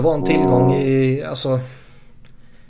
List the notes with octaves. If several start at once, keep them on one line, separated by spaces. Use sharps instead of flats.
F#2